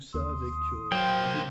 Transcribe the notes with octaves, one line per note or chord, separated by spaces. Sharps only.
D#2 C6 D#6
F#3 A#3 C5 G5